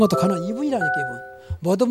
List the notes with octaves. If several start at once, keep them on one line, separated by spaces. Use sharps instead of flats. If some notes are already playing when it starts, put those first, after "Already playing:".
D6
G4 C5 E5 E6
F#5 F#6